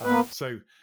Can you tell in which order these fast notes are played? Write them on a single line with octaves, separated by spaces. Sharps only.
B4 B3 A#3